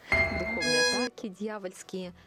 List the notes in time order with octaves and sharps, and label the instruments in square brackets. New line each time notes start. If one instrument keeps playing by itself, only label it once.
[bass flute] E5 [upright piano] C7
[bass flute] B3 [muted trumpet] G#5